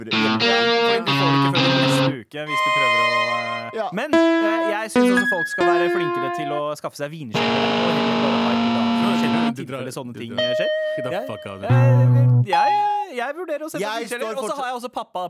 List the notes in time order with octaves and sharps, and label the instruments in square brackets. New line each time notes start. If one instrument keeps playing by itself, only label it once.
[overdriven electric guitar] A2
A#3
C#3
C#3 C4
[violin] D#5 C6
[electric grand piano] E4
B3
G#6
F4
[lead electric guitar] A#3 G#4
[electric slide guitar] D#5
B2
G#5